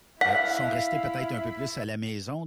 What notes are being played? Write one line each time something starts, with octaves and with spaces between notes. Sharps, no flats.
E4 F5 F#5 B6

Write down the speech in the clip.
euh, sont restés peut-être un peu plus à la maison.